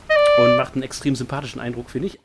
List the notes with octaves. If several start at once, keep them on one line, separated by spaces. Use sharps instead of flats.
D#5
D5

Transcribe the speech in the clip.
und macht einen extrem sympathischen Eindruck, finde ich.